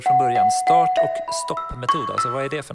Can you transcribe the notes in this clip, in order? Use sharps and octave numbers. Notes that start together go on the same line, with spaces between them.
F#5
F#5
F#5
E5
B5
E6
C#6
E6